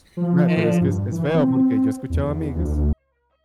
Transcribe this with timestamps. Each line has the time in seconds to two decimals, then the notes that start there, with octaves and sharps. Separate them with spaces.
0.17 F3
0.81 G2
1.12 E3
1.35 C4
2.10 E2
2.56 D2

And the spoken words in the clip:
Mae, pero es Eh, que es, es feo porque yo he escuchado amigas